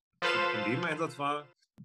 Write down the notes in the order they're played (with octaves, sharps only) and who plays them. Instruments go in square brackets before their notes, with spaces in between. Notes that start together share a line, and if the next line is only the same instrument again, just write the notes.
[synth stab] F3 A4 B4 C5 F5 E7